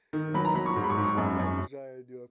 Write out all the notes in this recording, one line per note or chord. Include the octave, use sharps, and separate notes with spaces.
D#3
F#3 B5
A#5
F#3 B5
C#6
G#2
B5
C#6
G#2
C#6
F#2
F#2